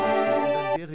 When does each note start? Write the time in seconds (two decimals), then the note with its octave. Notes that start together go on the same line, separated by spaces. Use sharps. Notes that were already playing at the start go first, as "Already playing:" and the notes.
Already playing: A3 D4 G4
0.43 G4 D5 A5